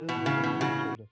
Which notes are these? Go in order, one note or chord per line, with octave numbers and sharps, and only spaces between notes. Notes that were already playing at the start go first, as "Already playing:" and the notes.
Already playing: E3
B2
A2
C#3
B3
B2
C#3 F#4